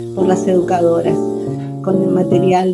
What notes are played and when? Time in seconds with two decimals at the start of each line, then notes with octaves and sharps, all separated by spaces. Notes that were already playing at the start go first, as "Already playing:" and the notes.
Already playing: A#2
0.18 F#3 A3 D4 G4
0.61 A#2
1.04 F#3 A3 D4 G4
1.47 C#3
1.89 E3 G#3 C#4
2.32 C#3